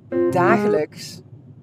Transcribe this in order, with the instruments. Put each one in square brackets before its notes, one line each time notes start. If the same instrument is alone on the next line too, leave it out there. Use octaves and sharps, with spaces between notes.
[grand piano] C4 [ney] F4
[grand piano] C3
[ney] F4
[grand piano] G#3
[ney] G#4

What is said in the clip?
dagelijks